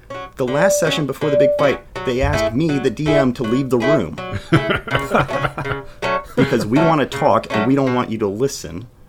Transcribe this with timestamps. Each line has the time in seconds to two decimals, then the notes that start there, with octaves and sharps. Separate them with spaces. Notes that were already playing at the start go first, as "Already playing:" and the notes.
0.10 F#3 C#4
0.48 D3
0.85 F#3 C#4
1.21 D3
1.59 F#3 C#4
1.96 F#3
2.33 A3 E4 G#4
2.69 F#3
3.06 A3 E4 G#4
3.44 F#3
3.80 A3 E4 G#4
4.18 F#3
4.54 A3 E4 G#4
4.91 C#3
5.29 F#3 A3
5.33 C#4
5.65 C#3
6.02 F#3 A3 C#4
6.39 C#3
6.76 F#3 A3 C#4
7.13 C#3
7.50 F#3 A3 C#4
7.87 B2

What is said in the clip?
the last session before the big fight they asked me the dm to leave the room because we want to talk and we don't want you to listen